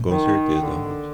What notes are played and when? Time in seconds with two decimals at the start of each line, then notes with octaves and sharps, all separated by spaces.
0.09 D#3
0.61 D3